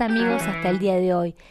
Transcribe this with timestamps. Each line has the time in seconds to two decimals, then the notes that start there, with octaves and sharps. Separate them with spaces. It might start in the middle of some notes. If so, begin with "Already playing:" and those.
0.10 G4
0.20 F#3
0.30 C#4
0.40 E3